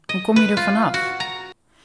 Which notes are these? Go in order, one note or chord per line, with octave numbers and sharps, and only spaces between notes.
D#5
B4
F4
F#4
A#5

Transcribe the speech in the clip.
Hoe kom je er vanaf?